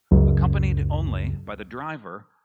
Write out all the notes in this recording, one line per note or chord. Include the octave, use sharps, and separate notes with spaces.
C#2 F#2